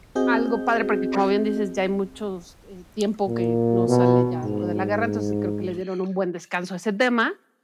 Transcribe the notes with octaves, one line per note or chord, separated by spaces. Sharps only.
C4 F#4 G#4 D#5 G6
A#2
B2
G#2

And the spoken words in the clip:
algo padre, porque como bien dices, ya hay mucho eh, tiempo que no sale ya algo de la guerra, entonces creo que le dieron un buen descanso a ese tema